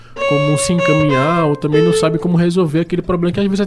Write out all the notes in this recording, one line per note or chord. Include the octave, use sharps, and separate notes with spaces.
C#5
C#5
C5
A4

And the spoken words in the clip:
como se encaminhar ou também não sabem como resolver aquele problema que às vezes é